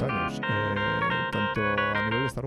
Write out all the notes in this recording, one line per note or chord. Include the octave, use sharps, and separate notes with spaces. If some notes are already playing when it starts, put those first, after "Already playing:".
Already playing: C#3 E3 G#3 B3
F4 G4
A#4 C5
A#4 C5
C#5
A#4 C5
A#4 C5
B4 C#5
B4 C#5
A#4 C5
A#4 C5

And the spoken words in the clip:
años. Eh, tanto a nivel de Star